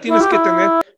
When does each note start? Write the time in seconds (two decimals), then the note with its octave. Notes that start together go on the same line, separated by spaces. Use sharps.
0.07 E4
0.20 G4
0.32 E4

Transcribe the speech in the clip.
tienes que tener,